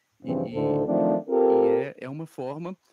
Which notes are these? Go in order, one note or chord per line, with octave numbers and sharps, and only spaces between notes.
G2 C#3 E3 F3 C4
D2 A2 D3 D#3 A4 C5
D#3 F3 F#3 A3 C4 D4
C4 F4 G4 A4 A#4